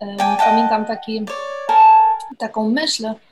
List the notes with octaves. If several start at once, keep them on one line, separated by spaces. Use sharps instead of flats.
D5 G5 G#5
D#5 F#5 G5 A5
C#5 D5
A4 A#4 G#5 A5